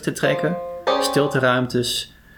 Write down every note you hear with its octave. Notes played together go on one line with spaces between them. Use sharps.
F3
C#4 G4 G#4 C5 D5